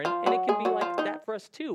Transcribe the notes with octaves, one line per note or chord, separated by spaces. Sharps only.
F3 F4
F#3 F#4
G#3 G#4
F#3 F#4
F3 F4
D#3 D#4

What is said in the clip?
And, and it can be like that for us too.